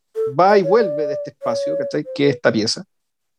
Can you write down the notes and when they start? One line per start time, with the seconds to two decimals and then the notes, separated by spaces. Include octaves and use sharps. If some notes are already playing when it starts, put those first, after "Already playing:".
0.16 A4
0.48 D5
0.64 C#5
0.78 D5
1.43 C#5
2.05 C5
2.22 B4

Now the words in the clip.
va y vuelve de este espacio, ¿cachai? Que es esta pieza,